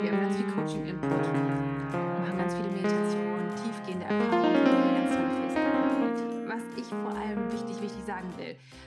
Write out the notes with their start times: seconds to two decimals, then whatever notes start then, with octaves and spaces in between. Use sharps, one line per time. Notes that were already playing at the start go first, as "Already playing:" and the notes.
Already playing: G3 G#3
0.13 G3
0.58 D#3
1.03 C#3
1.11 D#3
1.19 C#3
1.27 D#3
1.34 C#3
1.49 C#3
1.94 F3
2.39 F3
2.84 G#3
4.10 G#3
4.20 A#3
4.32 F4
4.44 D#4
4.54 C#4
4.66 C4
5.11 C4
5.56 D#4
5.65 C#4
5.74 C4
5.83 C#4
6.01 A#3
6.92 G#3
7.37 A#3